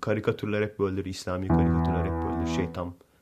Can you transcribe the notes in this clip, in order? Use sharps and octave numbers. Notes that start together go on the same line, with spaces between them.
E2